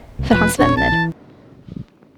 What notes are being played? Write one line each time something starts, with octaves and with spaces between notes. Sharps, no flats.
C2
E1 F3 B4
E1 A#2 D4 C#5
A#1 A5
E3